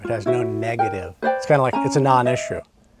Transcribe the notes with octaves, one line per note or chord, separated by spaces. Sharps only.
F4
E4 F#4 E5
A#4 G5
B4 C5 D5 G5
C#4 G#5 A#5
D#5 E5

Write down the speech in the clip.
It has no negative. It's kind of like it's a non issue.